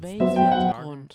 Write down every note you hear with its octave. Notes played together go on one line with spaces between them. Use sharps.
F#3 B3 F#4 C5 E5
G5
F#5